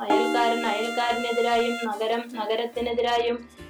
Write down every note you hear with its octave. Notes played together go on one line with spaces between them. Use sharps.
D#4 G4 F5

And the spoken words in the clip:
അയൽക്കാരൻ അയൽക്കാരനെതിരായും നഗരം നഗരത്തിനെതിരായും